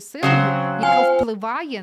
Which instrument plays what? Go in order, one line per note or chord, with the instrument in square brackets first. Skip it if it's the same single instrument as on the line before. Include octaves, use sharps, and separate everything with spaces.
[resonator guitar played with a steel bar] C#3 F#3 F#4 [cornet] C4
[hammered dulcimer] C4 F4 [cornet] F5 [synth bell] G#5